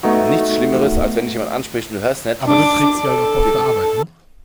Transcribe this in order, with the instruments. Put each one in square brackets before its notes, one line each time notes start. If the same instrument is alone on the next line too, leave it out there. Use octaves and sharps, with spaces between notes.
[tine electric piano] A3 B3 D#4 F#4
[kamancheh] D4 D6
A4